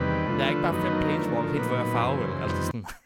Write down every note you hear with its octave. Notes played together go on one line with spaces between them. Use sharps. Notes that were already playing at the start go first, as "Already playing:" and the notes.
Already playing: E2 C3 D#3 G3 B4
D3 F3 A3
F#2 D#3 F#3 B3 D#4 B4
A#4
D3 F3 A3
A#2 F#3 B3 D#4 B4
F#2 C#3 E3 C5
F2 C3 D#3 G3 B3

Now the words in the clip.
Der er ikke bare fem Planeswalkers, helt for hver farve, vel? Altså sådan.